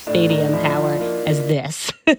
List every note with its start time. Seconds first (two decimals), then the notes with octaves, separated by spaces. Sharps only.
0.07 A2 D4
0.30 D#4
0.53 F3 E4
0.77 F4
0.99 A#3 F4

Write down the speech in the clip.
stadium power as this.